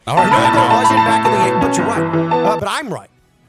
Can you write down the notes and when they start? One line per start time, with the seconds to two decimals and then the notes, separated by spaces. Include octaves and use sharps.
0.17 B1 A5
0.31 A2 B5
0.45 A5
0.53 A2 B5
0.70 A2 A5
0.84 B5
0.90 A2
0.97 A5
1.08 A2
1.25 B2 A5
1.42 B2
1.61 C#4
1.78 G1
1.96 E3
2.13 E3
2.31 B3 A5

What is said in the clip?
All right, you know Mad what there Dog. wasn't back in the eight, but you're right. Uh, but I'm right.